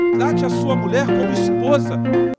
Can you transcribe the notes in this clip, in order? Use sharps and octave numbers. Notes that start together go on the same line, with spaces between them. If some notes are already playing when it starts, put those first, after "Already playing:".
Already playing: F4
A#2
F3
A#2
F3
A#2
G3 F4
G4
A#2
F4
A#2
A#2
A#2
C4
F4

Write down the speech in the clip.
Trate a sua mulher como esposa,